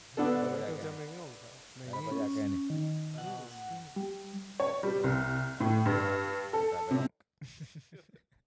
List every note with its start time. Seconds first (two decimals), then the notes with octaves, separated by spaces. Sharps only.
0.17 D3 B3 D4 A4
1.93 B5
2.11 C#4
2.70 D#3
3.18 F#5
3.96 G3
4.60 C#5
4.83 G3
5.04 C2
5.60 A2
5.86 G2
6.53 A4
6.91 C3